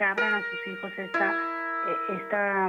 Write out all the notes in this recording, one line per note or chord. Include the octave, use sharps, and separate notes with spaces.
A#4
E4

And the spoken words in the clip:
abran a sus hijos esta, esta